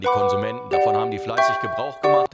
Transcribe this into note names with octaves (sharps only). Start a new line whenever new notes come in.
B4 F#5 B5 D6
G4 D5 F#5
E5 G5 C#6 G6
G4 D5 F#5 C#6